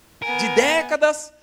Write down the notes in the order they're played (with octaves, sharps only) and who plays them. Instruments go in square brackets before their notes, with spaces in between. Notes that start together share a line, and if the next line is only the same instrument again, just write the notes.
[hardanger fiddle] B3 G#5 [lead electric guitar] A#4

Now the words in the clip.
de décadas.